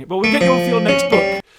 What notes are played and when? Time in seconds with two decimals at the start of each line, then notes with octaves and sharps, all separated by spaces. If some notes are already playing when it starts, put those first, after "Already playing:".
0.24 A3
0.41 F3
0.89 C#4
1.12 G3